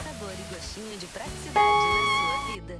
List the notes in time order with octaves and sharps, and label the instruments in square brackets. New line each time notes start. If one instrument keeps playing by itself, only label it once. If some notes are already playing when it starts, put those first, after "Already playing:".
[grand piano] G#4 [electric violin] C#6